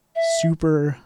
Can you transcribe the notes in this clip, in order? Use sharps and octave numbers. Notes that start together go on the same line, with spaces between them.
E5